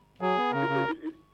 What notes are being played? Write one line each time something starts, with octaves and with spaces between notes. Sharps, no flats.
F#3 G#4
B3
C#3 A#4
C#3